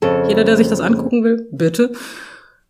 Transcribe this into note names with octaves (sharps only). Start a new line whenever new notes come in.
F2 C#3 A4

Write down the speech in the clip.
Jeder, der sich das angucken will, bitte.